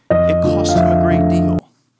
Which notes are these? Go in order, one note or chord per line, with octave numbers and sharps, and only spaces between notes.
F2 D#5
D3 F3 A3
F5
F2 E5
D3 F3 A3